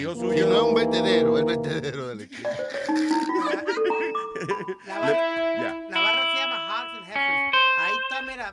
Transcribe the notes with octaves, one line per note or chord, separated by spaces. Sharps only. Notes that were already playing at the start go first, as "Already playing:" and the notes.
D#2 E3 A#3
D5
C5
C#5
D#4
E4
F4
D5
A4
A#5
D6
B5
E4
E4
C#4
C5